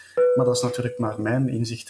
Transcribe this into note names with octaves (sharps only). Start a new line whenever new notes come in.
B4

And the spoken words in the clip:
Maar dat is natuurlijk maar mijn inzicht.